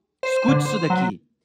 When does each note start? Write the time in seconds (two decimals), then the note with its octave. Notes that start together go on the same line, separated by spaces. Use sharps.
0.23 C5
0.48 D3
0.65 C5
0.90 F#3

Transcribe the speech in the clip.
Escute isso daqui.